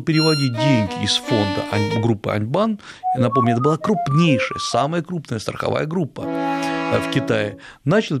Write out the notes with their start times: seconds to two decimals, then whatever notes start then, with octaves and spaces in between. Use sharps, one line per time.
0.14 F6
0.55 D#4
0.88 B3
1.24 D4
1.72 A#4
3.03 F#5
3.17 C5
3.30 C#6
3.45 F5
3.59 D#6
3.80 D#5
3.94 F5
4.08 D6
4.26 C5
4.50 D6
4.72 F5
6.20 E3 C#4